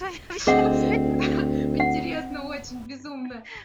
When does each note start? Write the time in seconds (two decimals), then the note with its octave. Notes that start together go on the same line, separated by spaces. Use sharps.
0.47 D2 C4 G#4 C5 D#5 F#5
1.80 F#5